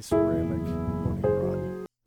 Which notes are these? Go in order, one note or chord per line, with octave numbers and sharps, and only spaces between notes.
F#1 E4 G#4
E2
F#1
E2
F#1
F#1
F#1 G#4 C5
F#3
F#3